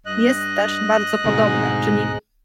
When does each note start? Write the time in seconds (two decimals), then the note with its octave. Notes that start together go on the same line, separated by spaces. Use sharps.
0.06 G2 D#5 F#6
1.24 D2 G#2 B2 C4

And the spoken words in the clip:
jest też bardzo podobny, czyli